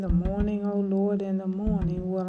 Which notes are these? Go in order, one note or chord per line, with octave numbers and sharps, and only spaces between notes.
F3
G3
G3
F3
E3
F3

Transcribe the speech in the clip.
the morning, O Lord, in the morning will